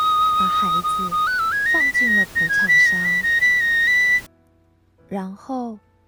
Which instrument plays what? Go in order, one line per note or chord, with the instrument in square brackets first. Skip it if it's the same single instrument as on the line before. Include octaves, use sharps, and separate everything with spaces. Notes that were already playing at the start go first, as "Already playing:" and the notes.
Already playing: [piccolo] D#6
D#6
D#6
F#6
E6
G#6
A#6
B6
B6
A#6
A#6
G#6
B6
A#6
B6
A#6
B6
A#6
B6